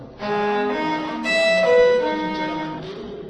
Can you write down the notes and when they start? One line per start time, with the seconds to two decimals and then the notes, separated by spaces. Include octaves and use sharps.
0.21 G#3
0.72 D#4
1.24 E5
1.65 B4
2.01 D#4